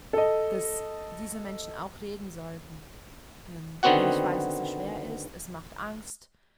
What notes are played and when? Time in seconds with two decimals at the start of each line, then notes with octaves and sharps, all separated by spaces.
0.13 A4 D#5
3.83 D3 D#3 B3 C4 F#4 F#5